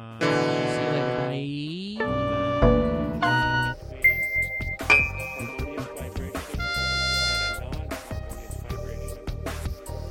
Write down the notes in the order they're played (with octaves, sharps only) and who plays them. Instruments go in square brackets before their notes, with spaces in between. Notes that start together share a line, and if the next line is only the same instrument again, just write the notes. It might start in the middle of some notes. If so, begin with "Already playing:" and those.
[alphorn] B2 [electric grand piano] D3 E3
[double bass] B1 G2 [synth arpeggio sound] A4 [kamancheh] D5
[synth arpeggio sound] G1 B2 F3 [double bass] D2 E3 [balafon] A#3 B4 E5
[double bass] B2 D#4 [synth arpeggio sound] F5 C6 G#6 [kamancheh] A#5 F#6
[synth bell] C7
[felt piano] D7 D#7
[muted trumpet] F5